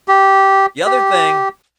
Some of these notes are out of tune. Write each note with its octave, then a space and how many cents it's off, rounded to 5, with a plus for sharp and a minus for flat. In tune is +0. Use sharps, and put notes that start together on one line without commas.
G4 -10
G4 -10